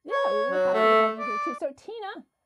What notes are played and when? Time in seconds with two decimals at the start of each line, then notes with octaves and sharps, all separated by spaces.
0.11 C#5
0.50 F#3
0.74 A3
1.19 D5